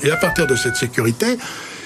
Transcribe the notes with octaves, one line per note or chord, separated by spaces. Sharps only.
F5
A5
F#5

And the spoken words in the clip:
Et à partir de cette sécurité,